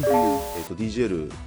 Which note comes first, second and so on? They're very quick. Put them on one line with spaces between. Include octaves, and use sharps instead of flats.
D5 G#4 F5 A5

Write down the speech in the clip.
うん。えー、と DJL